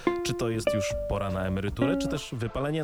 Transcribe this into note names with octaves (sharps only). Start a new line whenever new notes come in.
F4
D5
C#4